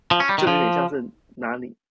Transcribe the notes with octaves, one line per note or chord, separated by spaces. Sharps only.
F3
C#4
G3
D#3
F3